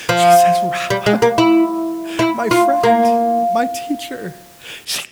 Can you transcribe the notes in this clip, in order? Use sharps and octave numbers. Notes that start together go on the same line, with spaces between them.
F3
G3
G#3
A#3
E4
E4
F4
A#3